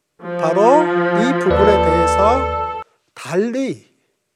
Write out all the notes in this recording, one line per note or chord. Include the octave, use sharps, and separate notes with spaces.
F3
D#2 A4 B4 D5